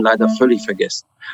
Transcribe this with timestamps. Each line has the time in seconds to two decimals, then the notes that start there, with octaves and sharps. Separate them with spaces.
0.19 A3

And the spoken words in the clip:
leider völlig vergessen,